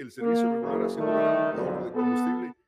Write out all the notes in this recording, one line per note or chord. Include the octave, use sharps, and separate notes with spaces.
A#3
F#1 C#3 E3 A#3
D#3 G3 A3
B1 F2 G#2 D3 F3 F#3
B3 A4